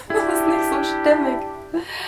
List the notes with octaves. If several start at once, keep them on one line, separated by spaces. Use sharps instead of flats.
D4 E4 G4